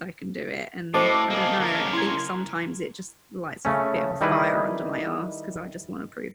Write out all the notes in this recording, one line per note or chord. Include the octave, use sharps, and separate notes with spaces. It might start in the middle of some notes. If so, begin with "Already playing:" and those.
A2 F#4 A4 C5 D#5 A5 D6
A#3 G#4
C#3 A#4
E4 C6 G#6
C#3 A3 C#4
D#3 G3 D#4 E4 G#4 B4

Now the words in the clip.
I can do it. And I don't know. I think sometimes it just lights a bit of a fire under my ass because I just want to prove